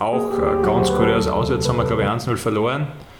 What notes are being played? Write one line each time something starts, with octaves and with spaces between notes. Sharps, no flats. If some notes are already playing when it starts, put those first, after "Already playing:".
A#3 G#4
G4
D2
G4
F#3 F#4
C5
D2 B4
A4
E2
C3
C3 B4
A4
C3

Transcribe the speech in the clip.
Auch äh, ganz kurios auswärts haben wir, glaube ich, 1-0 verloren.